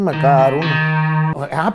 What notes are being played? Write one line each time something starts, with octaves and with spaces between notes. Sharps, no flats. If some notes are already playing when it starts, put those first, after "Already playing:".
D#3
C3
D#3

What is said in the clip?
me acaba de dar una. Ah,